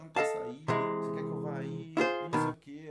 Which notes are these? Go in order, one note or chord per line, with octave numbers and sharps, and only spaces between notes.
A4 D#5 F5 A5
C3 E3 G#3
E4 F4 G#4 C5
B2 D#3